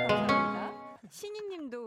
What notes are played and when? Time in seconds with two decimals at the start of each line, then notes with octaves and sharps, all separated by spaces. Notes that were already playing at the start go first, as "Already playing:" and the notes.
Already playing: B2 F5
0.09 G#3
0.29 C#4